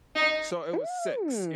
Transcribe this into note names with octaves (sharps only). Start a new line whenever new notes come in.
D#4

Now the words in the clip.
So it was six, Mm.